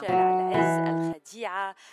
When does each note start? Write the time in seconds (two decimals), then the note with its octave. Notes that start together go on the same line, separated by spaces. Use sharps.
0.08 F#3
0.54 E3